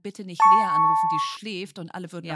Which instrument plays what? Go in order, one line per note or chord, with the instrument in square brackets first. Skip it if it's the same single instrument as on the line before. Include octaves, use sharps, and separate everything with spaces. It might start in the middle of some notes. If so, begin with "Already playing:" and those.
[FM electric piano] A5 C#6